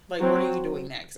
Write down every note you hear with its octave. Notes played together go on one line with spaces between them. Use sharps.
F#3 C4